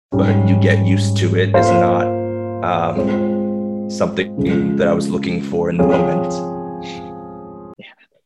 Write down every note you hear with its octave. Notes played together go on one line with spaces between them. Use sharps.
G#2 G3 C#4
A#3 F4 C5 F5
G#3 C4 F4 C5
C#3 F3 G#3
F3 C4 F4 G#4 C#5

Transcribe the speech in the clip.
but you get used to it is not um, something that I was looking for in the moment. Yeah.